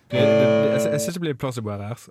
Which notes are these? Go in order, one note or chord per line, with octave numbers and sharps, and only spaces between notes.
A2 D5